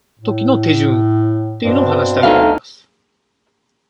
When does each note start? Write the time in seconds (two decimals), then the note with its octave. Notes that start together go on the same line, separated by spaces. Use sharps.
0.19 A2
1.62 G2 B2 C4 D4
2.23 D2 D#4 A4 F5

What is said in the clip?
時の手順っていうのを話したいと思います。